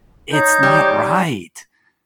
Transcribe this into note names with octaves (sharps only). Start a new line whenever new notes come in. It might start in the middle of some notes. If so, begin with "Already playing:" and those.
D#4 C#5 G6
G3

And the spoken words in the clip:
it's not right.